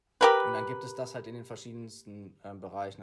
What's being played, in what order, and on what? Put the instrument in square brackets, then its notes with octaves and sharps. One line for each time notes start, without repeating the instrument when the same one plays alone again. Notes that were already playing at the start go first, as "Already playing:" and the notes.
[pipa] G4 A#4 B4